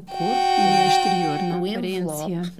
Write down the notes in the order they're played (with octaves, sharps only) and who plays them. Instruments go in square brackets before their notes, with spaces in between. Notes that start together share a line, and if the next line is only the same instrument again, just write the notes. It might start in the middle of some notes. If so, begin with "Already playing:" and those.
[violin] F#4 G5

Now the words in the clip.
corpo, como no exterior, na aparência. Envelope,